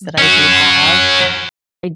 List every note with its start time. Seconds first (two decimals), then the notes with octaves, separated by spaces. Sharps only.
0.18 C#4 F#4